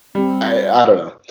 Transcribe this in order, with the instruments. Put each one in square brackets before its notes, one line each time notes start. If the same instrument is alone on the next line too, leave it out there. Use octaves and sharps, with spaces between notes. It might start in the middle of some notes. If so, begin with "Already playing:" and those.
[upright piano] G3 [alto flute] C4